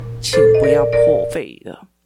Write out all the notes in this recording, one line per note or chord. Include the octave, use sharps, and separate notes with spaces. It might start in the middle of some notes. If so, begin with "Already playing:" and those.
Already playing: A#2
A#2 A4 C5
D#5
A#4 D5
A#2
A#4 D5